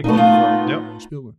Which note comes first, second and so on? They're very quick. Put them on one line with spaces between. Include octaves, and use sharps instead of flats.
D#4 A3 B3 F4